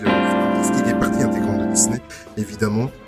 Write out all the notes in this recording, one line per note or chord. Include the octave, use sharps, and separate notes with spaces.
A2 G3 C4 D4 F4